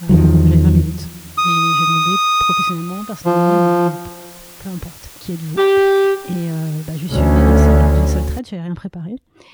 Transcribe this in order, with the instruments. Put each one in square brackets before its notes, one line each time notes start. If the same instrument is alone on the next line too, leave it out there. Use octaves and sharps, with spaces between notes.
[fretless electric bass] E2 D#3 F3 F#3
[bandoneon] D#6
F3
[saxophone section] G4
[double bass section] D2 C#4